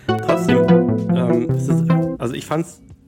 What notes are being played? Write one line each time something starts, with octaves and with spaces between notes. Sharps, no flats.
A2 F#4 F#5
F3 E4 E5
A2 B3 B4
F3 B3 B4
A2
F3
E3
C3
E3
E3 C4 C5